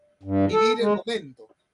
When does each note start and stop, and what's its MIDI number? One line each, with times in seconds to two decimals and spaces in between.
0.23 0.45 43
0.53 0.72 69
0.81 0.93 56